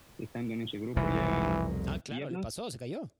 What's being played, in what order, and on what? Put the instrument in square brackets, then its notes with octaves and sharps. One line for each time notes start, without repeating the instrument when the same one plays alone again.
[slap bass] F1 C2 B2 [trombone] E3